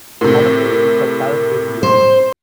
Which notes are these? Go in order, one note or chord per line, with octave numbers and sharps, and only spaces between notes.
A2 C3 A#4
C5